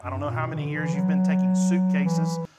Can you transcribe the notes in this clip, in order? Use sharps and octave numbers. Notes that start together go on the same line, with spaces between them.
F#2
G2
A#2
B2
E3
D3
E3
F#3
E3